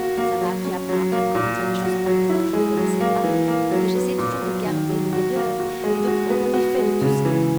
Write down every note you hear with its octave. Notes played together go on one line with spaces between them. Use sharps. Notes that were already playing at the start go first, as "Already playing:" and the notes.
Already playing: A#3 F#4
A#3
F#3
C#4
F#3
A#3
A#2
F#3
F#4
F#3
E4
G#3
F#3
A#3
E3
A#3
F#3
B3
A#2
F#3
D#3
F#3
F#4
A#3
F#4
G#3
F#4
B3
F#4
G#3
C#3
E3